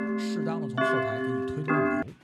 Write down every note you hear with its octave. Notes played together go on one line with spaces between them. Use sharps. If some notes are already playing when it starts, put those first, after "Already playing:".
Already playing: A3 C4 G4
C4 G4 E5
B3 D4 G4